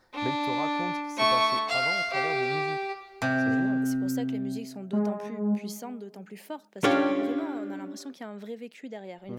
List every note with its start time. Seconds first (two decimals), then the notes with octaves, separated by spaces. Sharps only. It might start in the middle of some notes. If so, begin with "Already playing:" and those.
0.14 D4
1.17 A3 C#6
1.69 F5
2.13 G4
3.22 C3
4.93 G#3
6.84 C#4 D4 F4 G4 C#5